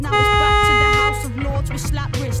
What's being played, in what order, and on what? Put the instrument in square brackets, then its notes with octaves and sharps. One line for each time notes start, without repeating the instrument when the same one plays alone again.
[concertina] G#4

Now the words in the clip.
Now it's back to the House of Lords with slap wrists.